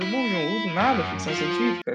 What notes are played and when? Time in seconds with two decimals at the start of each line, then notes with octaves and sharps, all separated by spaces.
0.02 E4
0.80 F#2
1.29 F3